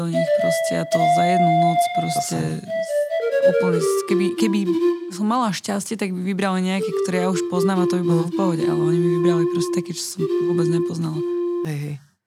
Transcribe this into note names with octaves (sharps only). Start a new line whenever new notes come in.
E5
D5
E5
E5
F5
E5
D5
E5
A#4
C#5
C#5
A#4
A4
G4
F4
E4
F4
E4
F4
A4
G4
A4
F4
G4
F4
F4
E4
F4
G4
F4
F4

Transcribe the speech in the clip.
do nich proste a to za jednu noc proste úplne, keby, keby som mala šťastie, tak by vybrali nejaké, ktoré ja už poznám a to by bolo uh-huh. v pohode, ale oni mi vybrali proste také, čo som vôbec nepoznala. Hej, hej.